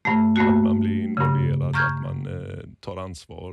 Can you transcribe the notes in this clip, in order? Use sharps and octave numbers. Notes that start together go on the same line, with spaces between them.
G2 A3
G2 A3 A#3 F#4
G2 C#3
A#5 C#6 F6 G6 G#6